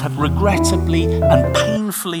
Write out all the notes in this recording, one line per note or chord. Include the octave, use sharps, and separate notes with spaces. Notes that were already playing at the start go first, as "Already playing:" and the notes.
Already playing: C3
E2
E2 E4
F#4
E3
A4
C3 E5
D5
C5
D5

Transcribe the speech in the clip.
have regrettably and painfully